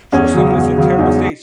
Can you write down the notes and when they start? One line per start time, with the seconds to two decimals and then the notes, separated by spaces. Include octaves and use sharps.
0.12 E2 C#4
0.34 C#3 F#3
0.55 E2
0.77 C#3 F#3
0.99 E2 D#4